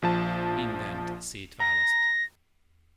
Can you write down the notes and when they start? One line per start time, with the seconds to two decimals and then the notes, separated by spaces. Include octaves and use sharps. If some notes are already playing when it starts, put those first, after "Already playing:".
0.02 A#1 F3 A5
1.60 A#5 A#6